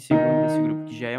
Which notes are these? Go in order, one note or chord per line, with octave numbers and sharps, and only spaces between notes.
D#3 D#4